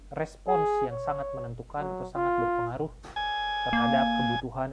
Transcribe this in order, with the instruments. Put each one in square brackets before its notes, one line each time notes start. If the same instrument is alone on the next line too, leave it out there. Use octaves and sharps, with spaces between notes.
[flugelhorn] G#4
C#5
F#3
F4
[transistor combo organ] G#5
[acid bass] A#3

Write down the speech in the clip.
respons yang sangat menentukan atau sangat berpengaruh terhadap kebutuhan